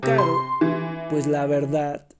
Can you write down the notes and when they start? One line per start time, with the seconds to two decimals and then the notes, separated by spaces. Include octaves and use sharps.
0.03 C3
0.18 C6
0.61 E3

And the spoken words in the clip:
caro, pues la verdad,